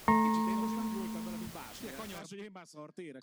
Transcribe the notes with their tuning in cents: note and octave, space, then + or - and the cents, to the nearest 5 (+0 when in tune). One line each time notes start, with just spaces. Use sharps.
A3 +0 A#5 +0 C#6 -45